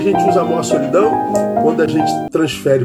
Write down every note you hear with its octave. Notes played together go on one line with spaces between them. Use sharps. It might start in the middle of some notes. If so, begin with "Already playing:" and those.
Already playing: D#4
F3 G5
F5
A#3
C4 D#5
D#4 G5
G#5
G#3
D#5
A#3 F5
D#3
G5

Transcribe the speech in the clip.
gente usa a maior solidão? Quando a gente transfere